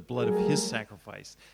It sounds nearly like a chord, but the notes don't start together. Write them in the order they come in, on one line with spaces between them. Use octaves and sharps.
G#4 F#3 A#4 G3 A3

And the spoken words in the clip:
blood of his sacrifice